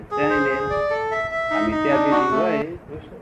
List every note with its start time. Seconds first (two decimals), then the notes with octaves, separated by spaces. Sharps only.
0.11 G#4
0.30 C5
0.50 G#4
0.70 D5
0.90 A4
1.11 E5
1.31 E5
1.50 D#4
1.71 D#4
1.91 D4
2.11 F#4
2.31 A3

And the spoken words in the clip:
તેની લે આ મિથ્યાત્વી જીવ હોય